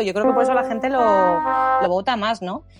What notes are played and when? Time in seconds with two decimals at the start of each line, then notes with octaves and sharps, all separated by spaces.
0.24 C4
0.98 D#4
1.46 C4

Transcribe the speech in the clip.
Yo creo que por eso la gente lo, lo vota más, ¿no?